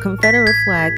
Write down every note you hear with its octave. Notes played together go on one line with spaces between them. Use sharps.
B6
G#6